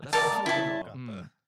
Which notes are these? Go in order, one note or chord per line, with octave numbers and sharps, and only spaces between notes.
A#4 D5 A5
E4 A5